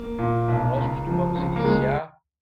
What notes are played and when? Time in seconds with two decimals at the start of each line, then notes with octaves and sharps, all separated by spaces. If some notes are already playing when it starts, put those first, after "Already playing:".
Already playing: A#3
0.19 A#2
0.48 B1
0.77 C#2
1.07 F3
1.35 C#2
1.56 A#3
1.64 C#2 G#3